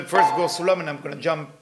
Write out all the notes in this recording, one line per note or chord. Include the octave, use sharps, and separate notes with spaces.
F5 A5